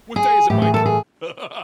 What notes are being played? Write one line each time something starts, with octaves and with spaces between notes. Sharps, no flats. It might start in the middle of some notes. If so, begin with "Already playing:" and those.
G#4
A2 E3 G4
G#4
A4
G#4